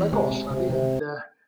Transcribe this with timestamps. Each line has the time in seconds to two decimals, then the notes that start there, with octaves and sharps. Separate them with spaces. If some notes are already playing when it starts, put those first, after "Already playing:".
0.12 C3 G#3
0.32 C3
0.51 C3
0.70 C3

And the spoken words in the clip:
de gaserna, det är inte